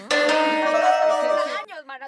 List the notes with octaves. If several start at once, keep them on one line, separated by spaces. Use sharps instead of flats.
D4
D#4
D5
E5
F#5
E5
D#5
D5
D#5
D5